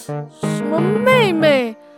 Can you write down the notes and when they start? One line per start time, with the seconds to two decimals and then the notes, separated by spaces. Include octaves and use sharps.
0.09 D3
0.43 D#3 G#3
0.60 A#3
0.78 D3 G#3
0.95 G#3
1.12 D3
1.40 D3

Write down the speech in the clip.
什么妹妹，